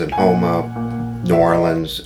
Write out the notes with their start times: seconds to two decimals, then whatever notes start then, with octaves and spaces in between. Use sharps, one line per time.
0.12 G#5
0.18 A#2 F#5
0.76 A#2
1.32 B2 E5
1.52 D#5